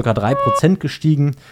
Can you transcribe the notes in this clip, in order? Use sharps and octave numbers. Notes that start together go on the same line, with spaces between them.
C#5